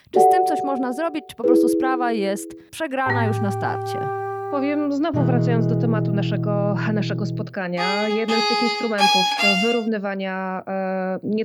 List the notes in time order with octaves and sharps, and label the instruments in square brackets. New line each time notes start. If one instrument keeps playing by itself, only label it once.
[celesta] F#4 G4 A4 D5 F#5 G#5
E4 G#4 B4
[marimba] A2 B3 [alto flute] G4
[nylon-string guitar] B2 E3 G#3 A#3
[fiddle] G#4
G#4
G#5
F5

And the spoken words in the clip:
Czy z tym coś można zrobić, czy po prostu sprawa jest przegrana już na starcie? Powiem, znowu wracając do tematu naszego, naszego spotkania, jednym z tych instrumentów wyrównywania e, nie